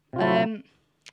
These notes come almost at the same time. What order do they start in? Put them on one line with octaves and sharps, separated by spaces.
C3 F4 F#3 E4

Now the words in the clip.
Um,